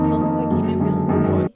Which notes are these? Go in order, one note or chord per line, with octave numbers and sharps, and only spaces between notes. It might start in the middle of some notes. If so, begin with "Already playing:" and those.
Already playing: F2 D#3 A#3 D#4
F2 D#3 A#3 D#4
F#1 F#2 D3 G#3
F#1 F#2 D3 G#3
F#2 D#3 G#3